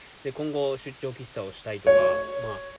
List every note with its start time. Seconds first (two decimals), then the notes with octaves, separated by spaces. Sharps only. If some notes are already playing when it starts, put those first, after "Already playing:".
1.87 C#5